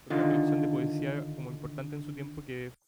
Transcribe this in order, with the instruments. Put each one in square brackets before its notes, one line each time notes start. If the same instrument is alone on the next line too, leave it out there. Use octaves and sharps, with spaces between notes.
[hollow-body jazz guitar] D3 D#3 F4